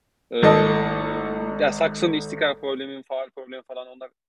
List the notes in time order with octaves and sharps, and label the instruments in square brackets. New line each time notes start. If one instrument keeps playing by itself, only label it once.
[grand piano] G#1 A4 D#5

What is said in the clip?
Ee, ya Saks'ın istikrar problemi, faal problemi falan onlar